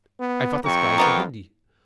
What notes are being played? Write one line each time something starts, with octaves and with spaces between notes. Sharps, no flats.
B3
F2 G5 A#5 C#6
A#3 B3 F4